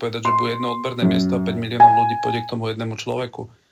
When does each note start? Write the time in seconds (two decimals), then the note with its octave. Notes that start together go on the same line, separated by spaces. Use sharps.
0.25 C6
1.02 F#2
1.80 G#5